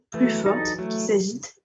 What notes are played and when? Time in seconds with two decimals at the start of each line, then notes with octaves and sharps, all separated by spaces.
0.14 E3 A3
0.23 F#3
0.30 E3
0.46 D#4 A4
0.78 F#3 A3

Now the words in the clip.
plus forte, qui s'agite